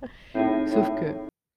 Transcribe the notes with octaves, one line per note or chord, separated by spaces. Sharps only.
A2 C4 D#4 G#4
A2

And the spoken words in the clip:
Sauf que,